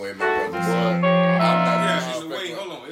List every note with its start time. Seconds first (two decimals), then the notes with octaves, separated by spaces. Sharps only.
0.20 G#2 E4 F#4 A4
0.52 F3 C4 F4
1.03 G4 C#5
1.38 D#4 F4 E5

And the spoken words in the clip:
way, my brother. But so I'm not. I'm Yeah, not- in the way, hold on.